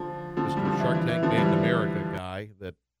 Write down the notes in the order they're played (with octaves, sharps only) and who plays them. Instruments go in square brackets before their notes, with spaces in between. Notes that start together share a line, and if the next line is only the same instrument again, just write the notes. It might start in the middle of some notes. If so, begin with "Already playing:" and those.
Already playing: [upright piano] D3 F3
D3 F3
G3
D3 F3
E3
E3
E3
D3 F3
E3 G3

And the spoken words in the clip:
Mr. Shark Tank Made in America guy that